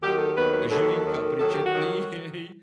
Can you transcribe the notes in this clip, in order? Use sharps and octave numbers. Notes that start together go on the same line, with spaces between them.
D#2 D#3 F#3 G4
A4
D#2 D#3 F#3 B4
B4
D#2 D#3 F#3 A4
D#2 D#3 F#3
D#2 D#3 F#3 A4
G4
F#4
D#3 F#3